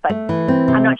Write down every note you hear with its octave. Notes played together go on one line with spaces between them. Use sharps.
A3
E3
C4
C3